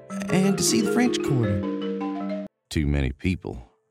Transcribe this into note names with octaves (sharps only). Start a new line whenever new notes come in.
G3
D#3 G#4
G#3 G4
F4
D#4 G4
A#4
G#3 G#4
D#4 F4
F4
D#4 G4
G3 C5
D4 A#4
G3 A#4
D4 G5
G3 F5
D#5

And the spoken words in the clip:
and to see the French Quarter. Too many people,